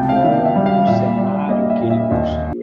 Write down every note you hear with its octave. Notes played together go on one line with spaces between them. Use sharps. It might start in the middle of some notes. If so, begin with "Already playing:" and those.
Already playing: C#2 C3 G5 A5
F5
D#3 E5
E5
G3
F5
A#2 E5
G3
A#3 D#5
E5
A#2
E5
D#2 D#5